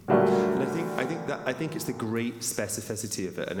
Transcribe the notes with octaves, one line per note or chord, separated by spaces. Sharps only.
A#2 D3 F#3 G3 A3 A#3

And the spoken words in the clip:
And I think, I think that I think it's the great specificity of it, and